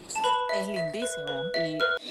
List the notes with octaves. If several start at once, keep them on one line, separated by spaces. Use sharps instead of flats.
A5
B4 B5
E5
E5
B4
B4
E5
B4 F6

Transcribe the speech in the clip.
Es lindísimo y,